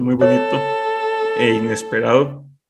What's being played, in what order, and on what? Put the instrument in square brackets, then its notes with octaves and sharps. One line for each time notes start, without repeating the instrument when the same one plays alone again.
[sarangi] A4 [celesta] C#5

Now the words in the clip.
muy bonito e inesperado,